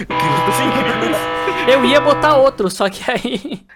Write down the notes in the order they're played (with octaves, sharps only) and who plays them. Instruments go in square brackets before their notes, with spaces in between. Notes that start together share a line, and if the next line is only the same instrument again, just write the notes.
[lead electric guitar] D#4 B4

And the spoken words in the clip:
Tem lutas incríveis. Eu ia botar outro, só que aí.